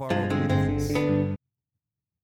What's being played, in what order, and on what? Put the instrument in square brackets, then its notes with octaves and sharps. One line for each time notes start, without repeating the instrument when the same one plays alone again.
[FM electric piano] G2 [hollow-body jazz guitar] F3 G#3
[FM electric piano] D3 [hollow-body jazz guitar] G#3 C4
[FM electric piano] G1 [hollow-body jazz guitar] G#3 C4
[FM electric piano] D3
D3
[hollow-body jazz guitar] B3 D4
[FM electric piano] G2